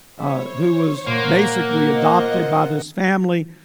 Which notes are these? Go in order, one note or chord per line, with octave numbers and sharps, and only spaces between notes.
C5 C#5 E5 B5
A#2 A#3 A#4 F#5 C6
F4 C5 D#5